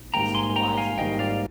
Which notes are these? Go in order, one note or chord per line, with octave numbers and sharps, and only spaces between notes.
G#2 D#3 G3 A#3 G5 A#5
G#5 C6
G5 A#5
F5 G#5
G#2 D#3 G3 A#3 D#5 G5
D5 F5